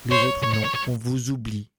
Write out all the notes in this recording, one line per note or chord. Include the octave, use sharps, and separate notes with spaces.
C5 C#5
C#5
C#5
C#5
C#5